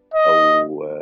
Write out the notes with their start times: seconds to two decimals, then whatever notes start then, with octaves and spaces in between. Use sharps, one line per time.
0.14 D#5